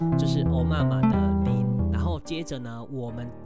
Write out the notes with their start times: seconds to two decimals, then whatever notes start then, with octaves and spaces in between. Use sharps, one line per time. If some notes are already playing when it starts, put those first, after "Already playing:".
Already playing: E3
0.12 C3
0.46 E2
0.80 C3
1.03 A3
1.13 E2 G3
1.47 B2
1.79 E2